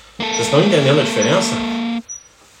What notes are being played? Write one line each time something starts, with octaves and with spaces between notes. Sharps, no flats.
A#3 A4